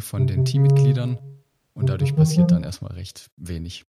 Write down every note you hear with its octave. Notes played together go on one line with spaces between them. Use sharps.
C3
C3
C#3
C3
C#3
D#3
F3